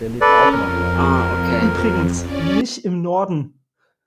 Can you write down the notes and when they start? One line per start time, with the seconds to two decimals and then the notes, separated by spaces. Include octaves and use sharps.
0.21 C#4 A4 B4 D5
0.52 F2 A#4
2.21 C#4 D5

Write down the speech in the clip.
Der lebt auch noch. Ah, okay. Übrigens nicht im Norden